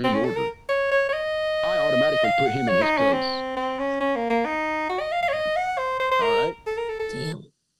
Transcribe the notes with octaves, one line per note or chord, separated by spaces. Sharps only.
C4
C#4
A4
A#4
C#5
C#5
C#5
D#5
F5
F#5
C#5
D#4
C#4
C4
C4
C#4
C#4
A#3
A#3
D#4
F#4
D#5
F5
F5
C#5
D#5
F#5
C5
C5
C5
A#4
A4
A#4
A4
A4